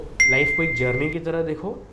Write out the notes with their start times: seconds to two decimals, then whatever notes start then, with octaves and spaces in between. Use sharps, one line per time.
0.20 C7